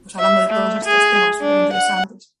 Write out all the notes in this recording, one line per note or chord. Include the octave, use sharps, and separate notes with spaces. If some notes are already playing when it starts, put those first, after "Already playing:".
E5
A3
G#4
D4
F#5